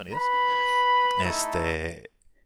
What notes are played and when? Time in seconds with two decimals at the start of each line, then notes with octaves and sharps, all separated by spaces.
0.13 B4 B5
1.23 A3 D#4 E4 A4